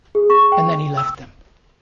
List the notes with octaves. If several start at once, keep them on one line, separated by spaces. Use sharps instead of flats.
G#4
C#6
G5
E6